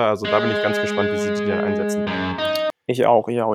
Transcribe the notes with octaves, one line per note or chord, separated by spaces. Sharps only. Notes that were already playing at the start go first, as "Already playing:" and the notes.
G#3
F#2
D#4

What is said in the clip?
Also da bin ich ganz gespannt, wie sie die dann einsetzen werden. Ich auch, ich auch.